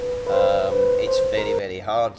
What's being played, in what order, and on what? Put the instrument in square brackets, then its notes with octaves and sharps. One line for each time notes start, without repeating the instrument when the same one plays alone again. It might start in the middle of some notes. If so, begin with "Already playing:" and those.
Already playing: [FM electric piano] B4
B4
C5
B4
C5
A#4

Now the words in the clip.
Um, it's very, very hard.